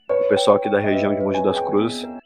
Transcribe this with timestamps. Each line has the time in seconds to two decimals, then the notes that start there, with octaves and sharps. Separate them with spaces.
0.09 B4 C#5
0.37 G5
0.65 G5
0.84 D#5
0.93 B4 E5
1.21 B4
1.34 G#5
1.49 G#4
1.55 G5
1.77 B3
2.04 A#4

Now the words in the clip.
o pessoal aqui da região de Mogi das Cruzes.